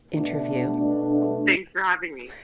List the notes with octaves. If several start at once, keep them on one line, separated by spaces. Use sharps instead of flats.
B2 A3 D4
B2 A3 D4
D4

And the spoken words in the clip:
interview. Thanks for having me.